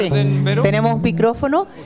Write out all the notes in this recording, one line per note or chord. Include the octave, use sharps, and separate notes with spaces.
C#3
D3
F3
E3